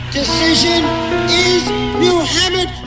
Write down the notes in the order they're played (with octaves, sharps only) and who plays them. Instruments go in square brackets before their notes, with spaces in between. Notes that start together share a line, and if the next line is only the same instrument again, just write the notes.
[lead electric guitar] A3
[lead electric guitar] A#3 [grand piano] E4
[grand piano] E4
F4
[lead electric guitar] B3
[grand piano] G#4
G#4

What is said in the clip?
decision is Muhammad